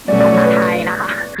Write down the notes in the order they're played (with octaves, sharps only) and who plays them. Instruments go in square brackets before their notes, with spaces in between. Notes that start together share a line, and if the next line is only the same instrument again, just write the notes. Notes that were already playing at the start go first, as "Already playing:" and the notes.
[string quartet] B2 F#3 A3 C#4 F#4 [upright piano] D5
[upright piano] D5
C#5
B4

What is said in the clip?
ภาษาไทยนะคะ